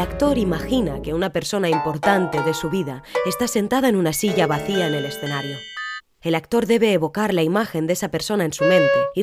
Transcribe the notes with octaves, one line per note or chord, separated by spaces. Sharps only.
A1 D#2 F3 F#3 G#4 C#5 D#5
A2 F3 G3 G#3 B3 C#4 D#4
D3 G#3 A5
C#3 E3 F#3 A#4
E3 A#4
B4 C#5 D5
C#7
A2 G#3 A3
D2 D#3 A3
G3 A3 G6 F#7
G6 B6 G7
D#6 A6
C#5